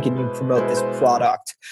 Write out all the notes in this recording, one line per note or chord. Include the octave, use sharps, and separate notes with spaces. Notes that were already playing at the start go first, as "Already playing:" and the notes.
Already playing: B2 G#3 B3 E4 C5
B4
B2 G#3 B3 E4 C5
B4
C5